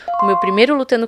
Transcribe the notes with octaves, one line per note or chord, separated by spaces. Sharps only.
F5
C#6
C6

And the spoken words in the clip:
o meu primeiro lutando